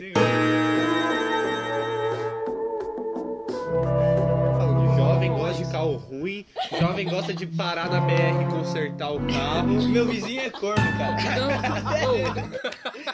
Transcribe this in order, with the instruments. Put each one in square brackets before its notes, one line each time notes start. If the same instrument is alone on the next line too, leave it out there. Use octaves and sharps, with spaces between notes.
[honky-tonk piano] A#2 [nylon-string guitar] D#4 [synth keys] G#4 A4 B4 [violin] G6 A#6
[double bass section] C2 E3
[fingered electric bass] E3
[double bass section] C#3 E3 F3
F#1 B3
[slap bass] A1 G#2 F#3 [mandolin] A5